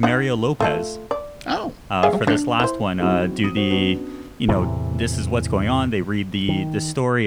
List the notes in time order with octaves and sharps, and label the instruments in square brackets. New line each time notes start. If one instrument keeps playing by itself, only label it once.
[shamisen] D#4 F#5
A3 F4 A4
D5
G#4 E5 F5
D4
E4 C5
[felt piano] F#3 C4 D#4 E4 F#4 G#4
F#3 C4 D#6 D#7
F#4 C5
B3 C#4 D4 F#4 B4 F#5
[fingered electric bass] E2 A2 C3 E3
D#3